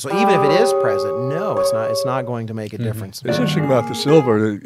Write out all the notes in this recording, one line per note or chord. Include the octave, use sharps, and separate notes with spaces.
G3
G#4
C#5
C#5
G2 D#3 A#3 F#4 D5
A#3 G#4
G#4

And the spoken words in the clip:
So even if it is present, no, it's not. It's not going to make a mm-hmm. difference. It's interesting about the silver.